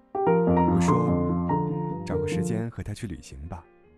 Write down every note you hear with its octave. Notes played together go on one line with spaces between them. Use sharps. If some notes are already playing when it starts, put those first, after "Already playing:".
G4
F3 A#4
F2
A#5
F3
D3 C6
F2
F3
D3 A#5
F3
G2
D3 A#4
F3